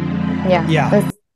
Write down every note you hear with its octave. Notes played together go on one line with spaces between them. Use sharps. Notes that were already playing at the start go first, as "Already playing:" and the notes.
Already playing: F2 D3 F3 G#3 C4
B5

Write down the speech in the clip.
Yeah. Yeah. That's,